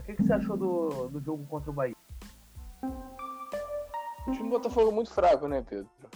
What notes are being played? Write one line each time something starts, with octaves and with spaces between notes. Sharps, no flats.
E3 G3 A3 C4
C4
D6
D5
A#5
C4
B3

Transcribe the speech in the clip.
O que, que você achou do, do jogo contra o Bahia? O time do Botafogo é muito fraco, né, Pedro?